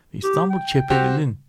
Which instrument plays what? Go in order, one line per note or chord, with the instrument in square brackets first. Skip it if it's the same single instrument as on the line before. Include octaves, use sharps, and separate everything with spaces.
[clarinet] G4
G5
[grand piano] C4 F#4 G4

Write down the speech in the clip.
ve İstanbul çeperinin